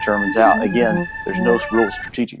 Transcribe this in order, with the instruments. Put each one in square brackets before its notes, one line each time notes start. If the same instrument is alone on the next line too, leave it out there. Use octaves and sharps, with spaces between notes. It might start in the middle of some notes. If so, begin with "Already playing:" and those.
Already playing: [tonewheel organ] A5
[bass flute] D4
F4
D4
A3
[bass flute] B3 [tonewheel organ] G#5
[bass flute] F3
F#3
F3
[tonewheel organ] A5
[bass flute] F#3
[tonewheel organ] C#5
D5
F5
F#5